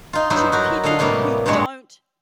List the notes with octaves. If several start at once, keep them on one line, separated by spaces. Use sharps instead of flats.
D#4 F4
G2 F#3 B3 D#4 E4 C5
F#3 F#4 A#4
D3 A4 D#5 F5
A2 C3 G3 A#3 B3
G2 A#2 F#3 G#3 C#5